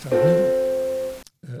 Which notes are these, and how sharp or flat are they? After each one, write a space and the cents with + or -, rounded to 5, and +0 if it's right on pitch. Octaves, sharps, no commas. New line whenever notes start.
C4 +0 F4 +45 A4 +0